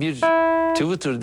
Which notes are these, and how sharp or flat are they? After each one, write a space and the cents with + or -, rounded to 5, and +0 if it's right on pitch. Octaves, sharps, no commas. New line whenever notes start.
E4 -10